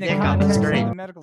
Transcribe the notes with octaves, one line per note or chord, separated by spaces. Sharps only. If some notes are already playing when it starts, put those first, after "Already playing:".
D3 G3
F#2
D3 G3
A2
E3 G3 A#3